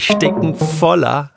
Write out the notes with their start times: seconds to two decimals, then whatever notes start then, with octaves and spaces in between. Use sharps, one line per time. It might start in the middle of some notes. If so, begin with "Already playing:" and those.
0.10 G#3
0.25 F#3
0.37 A#2
0.61 D#3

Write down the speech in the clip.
stecken voller